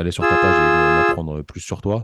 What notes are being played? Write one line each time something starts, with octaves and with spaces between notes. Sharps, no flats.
F4 G#4 E6